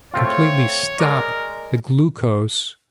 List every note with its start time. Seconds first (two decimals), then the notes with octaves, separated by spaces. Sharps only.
0.14 A3 C4 F4 C#5
0.99 G#3 A#4 D5